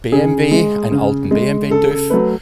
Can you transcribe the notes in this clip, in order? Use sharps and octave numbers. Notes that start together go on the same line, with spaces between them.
C#3 G#4
G#3
C#3
G#3
C#3 A4
A4
F#3 A3 B4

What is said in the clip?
BMW, einen alten BMW TÜV